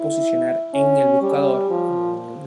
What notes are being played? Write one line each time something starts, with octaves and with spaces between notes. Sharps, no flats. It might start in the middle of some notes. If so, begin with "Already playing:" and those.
Already playing: E4
C#4
G3
F3